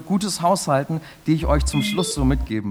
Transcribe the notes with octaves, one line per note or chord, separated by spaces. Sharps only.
C2
G#3
A4
A#1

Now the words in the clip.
gutes Haushalten, die ich euch zum Schluss so mitgeben